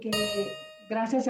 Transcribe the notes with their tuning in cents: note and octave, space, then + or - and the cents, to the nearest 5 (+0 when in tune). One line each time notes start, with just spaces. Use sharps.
D#5 +0 A#5 +10